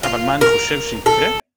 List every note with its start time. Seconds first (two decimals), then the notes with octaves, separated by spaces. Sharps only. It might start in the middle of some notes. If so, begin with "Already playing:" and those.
0.03 F4
0.41 A#4
1.06 A4